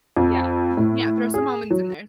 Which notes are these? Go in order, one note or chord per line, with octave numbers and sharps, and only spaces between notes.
F2
A2
G#4
F#3